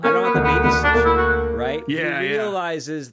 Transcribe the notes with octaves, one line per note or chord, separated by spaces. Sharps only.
A#3 C#4
B3
D2
B3
D2 B3
D4
A#3
E4
F#4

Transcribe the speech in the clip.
I don't have to babysit you, right? Yeah. He realizes yeah.